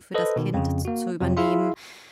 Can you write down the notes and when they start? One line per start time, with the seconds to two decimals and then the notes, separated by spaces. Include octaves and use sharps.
0.14 A4 B4 C5 D#5
0.36 B2 D#3
0.54 F2 C#3
0.85 A#3 F#4
1.21 F2 C3 F#3
1.37 E4 G#4 E5 F5 C6